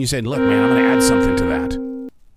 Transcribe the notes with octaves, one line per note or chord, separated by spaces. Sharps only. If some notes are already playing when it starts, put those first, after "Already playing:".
C4 A#4